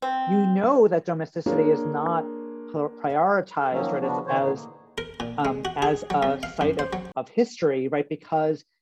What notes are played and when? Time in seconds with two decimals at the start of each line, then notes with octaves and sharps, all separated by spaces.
0.02 C4
1.46 A#3 D4 F4 G#4 C#5
3.59 A4
3.72 D#3 F3 F#3 A#3 C#4
4.01 C#3 F3 B3 D4 F#4
4.27 B2 D#3 F#4 C5 C#5
4.41 A2 D3 E3 B3 D#4 G#4
4.54 A#3
4.98 A#4
5.20 A#2
5.45 G#3
5.65 F#4
5.82 G#4
6.10 F#3
6.23 C2
6.43 F5
6.61 F#2
6.79 C5
6.93 F#3